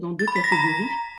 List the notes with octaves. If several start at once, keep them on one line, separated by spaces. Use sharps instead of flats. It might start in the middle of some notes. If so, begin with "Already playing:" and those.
A6
B5
B6
A#6
A#5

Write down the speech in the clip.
dans deux catégories,